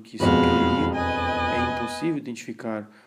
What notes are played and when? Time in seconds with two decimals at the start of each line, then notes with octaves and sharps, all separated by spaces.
0.20 E1 F2 G#3 F#4 F5 B5
0.95 B4 D#5 G#5